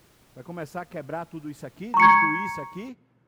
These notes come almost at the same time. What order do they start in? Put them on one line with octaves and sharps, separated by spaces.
A#5 C#6 C#7 G#6